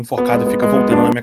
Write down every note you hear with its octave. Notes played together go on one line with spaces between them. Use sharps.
B3
G#3
B3
G#3
B3
D4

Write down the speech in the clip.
enforcado fica voltando na minha